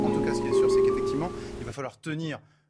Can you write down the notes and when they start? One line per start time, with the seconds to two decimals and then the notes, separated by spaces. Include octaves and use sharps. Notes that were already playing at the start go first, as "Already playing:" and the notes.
Already playing: A#2 G#3 C#4
0.12 F4
0.31 F4
0.41 F4
0.51 G4
0.71 G4
0.89 G#4